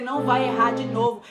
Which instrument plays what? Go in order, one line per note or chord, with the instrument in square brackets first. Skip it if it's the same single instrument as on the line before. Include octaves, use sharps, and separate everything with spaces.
[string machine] B2 G#3 [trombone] C4 [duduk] A4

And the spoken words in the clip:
não vai errar de novo.